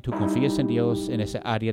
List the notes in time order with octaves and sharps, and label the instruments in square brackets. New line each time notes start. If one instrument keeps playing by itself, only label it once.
[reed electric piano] G3 D#4 E4 [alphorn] G4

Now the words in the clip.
Tú confías en Dios en esa área